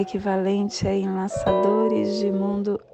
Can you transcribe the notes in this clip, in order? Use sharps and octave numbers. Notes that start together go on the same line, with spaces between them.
C#5 D5 E5
F#4 A#4 D5 G5 B5
A#5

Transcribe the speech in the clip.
equivalente é enlaçadores de mundo